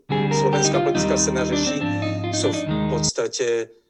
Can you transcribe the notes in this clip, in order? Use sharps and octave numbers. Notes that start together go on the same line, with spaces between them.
D2 D3 G3 C4 G#4
A#4
G4
D#4
F4
D#2 D#3 G3 C4 D#4
D#4
D4
C4
G#2 F3 C4 D4
D#4
F4
D#4
D4
D#4
D#2 D#3 G#3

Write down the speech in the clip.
slovenská politická scéna řeší, jsou v podstatě